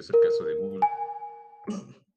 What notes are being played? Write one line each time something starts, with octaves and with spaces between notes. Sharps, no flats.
A#4
G#5